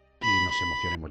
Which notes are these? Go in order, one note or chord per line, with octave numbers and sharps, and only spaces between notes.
B5
B5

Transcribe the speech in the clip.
y nos emocionemos.